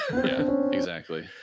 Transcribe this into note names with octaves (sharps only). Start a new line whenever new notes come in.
B3
C4
D4
C#4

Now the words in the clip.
yeah, exactly.